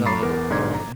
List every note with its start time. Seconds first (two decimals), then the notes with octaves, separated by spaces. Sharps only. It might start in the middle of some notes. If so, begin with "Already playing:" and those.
0.05 A#5 B5 C#6 D6 A6 C7
0.22 E2 B3 A#4
0.50 B1 G#2 D3 D5 G#6
0.74 A#5